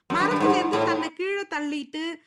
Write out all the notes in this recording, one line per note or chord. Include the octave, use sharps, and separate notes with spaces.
F#2
G2
G2
G#2
A2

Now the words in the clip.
மரத்துல இருந்து தன்னை கீழே தள்ளிட்டு